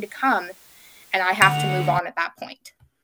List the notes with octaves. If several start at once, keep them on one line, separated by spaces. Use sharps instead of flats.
D2 D3 F#5 F7